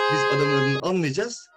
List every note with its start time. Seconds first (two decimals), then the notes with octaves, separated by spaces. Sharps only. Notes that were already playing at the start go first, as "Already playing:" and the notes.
Already playing: G#4 C5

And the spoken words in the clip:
Biz adamın adını anlayacağız.